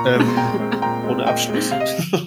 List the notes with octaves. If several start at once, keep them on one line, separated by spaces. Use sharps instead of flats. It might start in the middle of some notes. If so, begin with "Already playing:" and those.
Already playing: A#2 A#5 C#6
G#3 C4
C6
A#2 G5 A#5
G#3 C4
A#2 G5 A#5
G#3 C4
A#2 D#5 G5
G#3 C4
C3 F5
D#5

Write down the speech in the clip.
Ähm, ohne Abschluss.